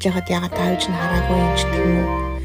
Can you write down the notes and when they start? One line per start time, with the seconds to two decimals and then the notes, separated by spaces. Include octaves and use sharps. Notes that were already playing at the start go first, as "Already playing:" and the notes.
0.11 F5 C6
0.52 A#3 D#4 F4 E5 F5
0.99 C4 G4 C#5 G#6
1.31 F3 G3 D5 A#5
1.73 C5 A#5
2.06 C6